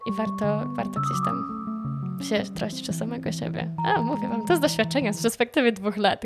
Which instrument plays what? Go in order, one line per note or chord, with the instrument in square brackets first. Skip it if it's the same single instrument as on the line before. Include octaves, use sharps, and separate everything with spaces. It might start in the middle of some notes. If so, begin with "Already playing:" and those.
Already playing: [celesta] C#6
[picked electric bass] G3
G3
D3
B3
G3
[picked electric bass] C#3 [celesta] E6
[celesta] D#6
[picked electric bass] F#3 [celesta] D6
[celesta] D#6
[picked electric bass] C#4
A3
A3
C#3
F#3
C#4
G3
E3
C4
E3
C4
E3
E3
E3
[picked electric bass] E3 [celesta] A#5
[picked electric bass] E3
G#3
G#3
E3
E3
E3
E3